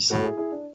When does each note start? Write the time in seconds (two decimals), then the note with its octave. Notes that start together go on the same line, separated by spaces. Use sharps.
0.10 A2 F#4 A4
0.24 E4 G#4
0.37 E4 G#4
0.52 D4